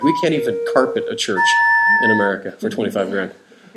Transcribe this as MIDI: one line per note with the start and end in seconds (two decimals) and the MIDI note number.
0.01 0.22 83
0.29 1.16 70
1.37 2.27 82
1.37 2.22 93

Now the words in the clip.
We can't even carpet a church in America for 25 grand.